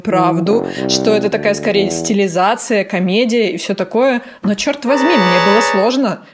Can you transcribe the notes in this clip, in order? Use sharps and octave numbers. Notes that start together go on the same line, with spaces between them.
E3
F#1
C2
D2
E2
G#4 B4 C#5 D5 A5 A#5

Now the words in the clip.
правду, что это такая скорее стилизация, комедия и все такое. Но черт возьми, мне было сложно.